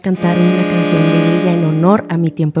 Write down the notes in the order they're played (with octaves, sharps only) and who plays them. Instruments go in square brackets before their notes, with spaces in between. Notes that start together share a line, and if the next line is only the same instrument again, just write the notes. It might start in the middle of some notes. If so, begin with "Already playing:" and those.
[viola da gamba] F3 G#3 D4